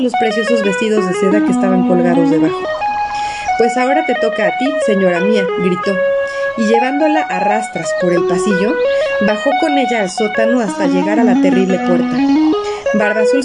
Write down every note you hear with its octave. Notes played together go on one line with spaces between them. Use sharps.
F#5
D#5
C#5
B4
F#4
G#4
D#4
B3
C#4
D#4
F#4
D#5
G#5
F#5
D#5
D#5
F#5
D#5
C#5
B4
G#4
C#5
G#5
F#5
G#5
F#5
G#5
F#5
F#5
D#5
C#5
F#4
B4
C#5
D#5
C#5
D#5
F#5
F#5
F#5
F#5
C#5
D#4
C#4
D#4
B3
C#4
B3
B3
C#4
C#4
D#4
G#4
C#5
B4
B4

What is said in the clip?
los preciosos vestidos de seda que estaban colgados debajo. Pues ahora te toca a ti, señora mía, gritó, y llevándola a rastras por el pasillo, bajó con ella al sótano hasta llegar a la terrible puerta. Barba Azul